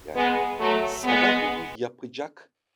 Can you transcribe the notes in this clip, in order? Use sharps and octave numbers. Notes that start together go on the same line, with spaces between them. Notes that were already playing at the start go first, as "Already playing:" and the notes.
G#3 B3
F#3 A3
G#3 B3